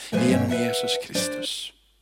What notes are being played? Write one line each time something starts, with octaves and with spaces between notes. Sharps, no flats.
A#2 F3 A3 G#4 B4 C5
G2 B2 A3 C#4
B4 E5 F#5 A5
D4 C5 D5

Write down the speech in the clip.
genom Jesus Kristus.